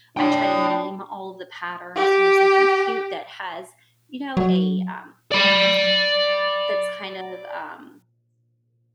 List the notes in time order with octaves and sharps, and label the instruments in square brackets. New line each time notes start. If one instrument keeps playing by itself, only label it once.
[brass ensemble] D4 [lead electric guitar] C#5 G5
[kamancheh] G4
[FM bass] F#3
[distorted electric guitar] D5 B5